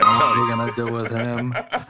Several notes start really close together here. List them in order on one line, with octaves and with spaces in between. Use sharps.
D#6 C6 A#5 D6